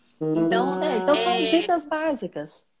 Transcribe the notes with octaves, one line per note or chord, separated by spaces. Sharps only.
D#3
E3
F#3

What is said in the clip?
Então, é, então são é... dicas básicas.